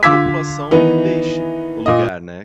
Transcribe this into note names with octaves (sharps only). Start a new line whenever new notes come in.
D3 F4 D6 E6 G#6 B6
D#3 E3 B3 D#4
A#2 D#5